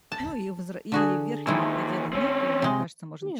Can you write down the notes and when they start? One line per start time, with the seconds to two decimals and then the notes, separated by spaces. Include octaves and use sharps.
0.12 A5
0.92 D3 F#4 G#4
1.47 D#2 A#2 D#3 G#3 E4
2.13 C4 C#4
2.62 C3 G#3